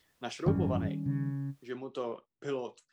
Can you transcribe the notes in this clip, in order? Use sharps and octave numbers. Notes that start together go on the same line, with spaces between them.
G#1 F#2 D#3 E3 G3 C#4
C#3